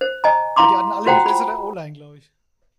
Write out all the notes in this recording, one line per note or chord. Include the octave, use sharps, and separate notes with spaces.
C5
D#5 G#5 A#5
E4 F5 A#5 C6 D6
F4 F#4 C5 F#5 G5 A#5
B5